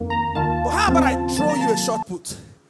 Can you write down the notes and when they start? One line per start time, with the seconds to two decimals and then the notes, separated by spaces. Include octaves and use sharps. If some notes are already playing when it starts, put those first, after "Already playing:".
Already playing: F2 D#3 A#3
0.10 A#5
0.35 D#2 D#3 A#3 F4 A5
0.87 D#2 C#3 F3 C4 F4
1.37 C3 D#3 F#3 A#3 F4 A5
1.50 A#5
1.61 A5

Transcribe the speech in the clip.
But how about I throw you a shot put?